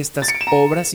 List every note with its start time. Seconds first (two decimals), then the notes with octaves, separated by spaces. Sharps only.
0.22 A6
0.28 C#7
0.35 D7
0.41 E7
0.47 A#5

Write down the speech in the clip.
estas obras